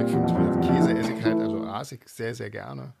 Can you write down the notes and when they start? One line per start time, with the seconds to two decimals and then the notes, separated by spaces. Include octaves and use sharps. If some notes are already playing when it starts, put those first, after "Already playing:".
Already playing: A#2 G3 C4 F4
0.13 E2
0.24 F2
0.35 G2 G3 C4 F4
0.46 F2
0.57 E2
0.69 F2
0.79 E3 A3 E4
1.25 E3 A3 E4